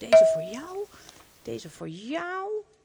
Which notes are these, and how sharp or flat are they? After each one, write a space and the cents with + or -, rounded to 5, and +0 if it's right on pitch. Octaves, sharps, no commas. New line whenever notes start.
E5 -35